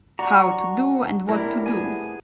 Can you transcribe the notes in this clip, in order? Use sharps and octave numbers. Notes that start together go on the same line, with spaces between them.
D4 F#4 A#5 C#6
C2 A2 G3 E4 A#4
B3 G#4 G#5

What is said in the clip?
how to do and what to do.